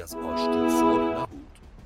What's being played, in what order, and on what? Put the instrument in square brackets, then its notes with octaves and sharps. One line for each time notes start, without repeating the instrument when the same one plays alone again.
[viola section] B3 E4 G#4